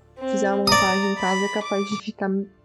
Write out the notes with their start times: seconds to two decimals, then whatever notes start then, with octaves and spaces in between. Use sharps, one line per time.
0.19 C4
0.67 D5 A#5 D#6
1.18 B5
1.63 D6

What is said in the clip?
fizer a montagem em casa, é capaz de ficar